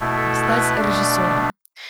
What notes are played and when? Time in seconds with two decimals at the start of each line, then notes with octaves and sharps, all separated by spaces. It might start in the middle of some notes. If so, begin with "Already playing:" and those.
Already playing: B2 A3 E4
0.17 A4
0.46 B4
0.75 B2 A3 D4 D5